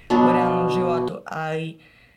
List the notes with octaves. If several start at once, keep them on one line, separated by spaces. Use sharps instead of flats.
B2 F#3 B3 D4